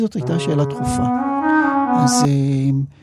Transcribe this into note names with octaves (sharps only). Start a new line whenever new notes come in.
B2
C#3
B3
C#4
D#4
C#4
B3
B3